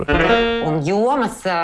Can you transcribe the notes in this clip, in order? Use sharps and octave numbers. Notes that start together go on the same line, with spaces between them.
D3
F3
E3
F#3
A#3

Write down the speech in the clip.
Nu. Un jomas,